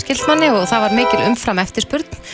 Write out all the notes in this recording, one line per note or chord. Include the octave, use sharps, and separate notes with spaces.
D3 B4 C5 E6
G5
G#4 B4 E5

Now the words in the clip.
skildmanni og það var mikil umfram eftirspurn